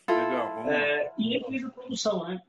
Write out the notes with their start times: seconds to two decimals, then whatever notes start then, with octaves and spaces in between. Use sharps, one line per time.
0.08 E4 F4 A4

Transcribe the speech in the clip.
Legal. Vamos lá. É, e ele fez a produção, né?